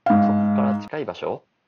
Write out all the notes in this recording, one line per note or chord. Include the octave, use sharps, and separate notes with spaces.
G#2 F5